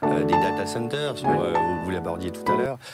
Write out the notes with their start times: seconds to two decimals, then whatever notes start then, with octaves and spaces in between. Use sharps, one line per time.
0.02 D3 A3 D4 F#4 A5
0.33 A5
1.24 A2 G#3 B3 D4 F#4 G#5
1.55 A5
2.46 B2 F#3 A3 B5